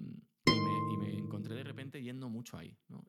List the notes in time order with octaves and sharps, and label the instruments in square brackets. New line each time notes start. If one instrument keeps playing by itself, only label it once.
[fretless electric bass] A2 D#3 [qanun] C6